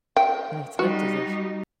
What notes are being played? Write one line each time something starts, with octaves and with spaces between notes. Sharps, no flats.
G5
G3 D#4 F#4